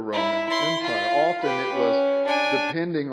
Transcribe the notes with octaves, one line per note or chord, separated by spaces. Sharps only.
E4
E4 C6
F4 F5
G4 B4
C#4
D4 G#5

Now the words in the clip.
Roman Empire. Often it was depending